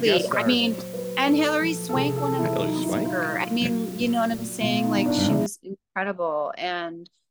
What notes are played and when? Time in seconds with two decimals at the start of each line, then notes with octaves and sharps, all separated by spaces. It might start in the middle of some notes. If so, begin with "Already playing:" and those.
Already playing: A#2 F#3
0.14 D5
0.26 A#2 C#5
0.60 F#3 C5
0.93 F#3 B4
1.27 A#2 A4
1.60 F3
1.89 A4
1.93 C3 G#4
2.16 A4
2.27 E3
2.38 E4
2.60 F#3 D#4
2.83 E4
2.94 A#2
3.05 F4
3.28 F#3
3.61 F#3
3.94 A#2
4.28 A#2
4.61 B2 F4
4.84 D#4
4.95 B2
5.06 D4
5.28 F3 E4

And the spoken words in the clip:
guest stars. I mean, and Hilary Swank won an Hilary Swank? Oscar. I mean, you know what I'm saying? Like she Yeah. was incredible, and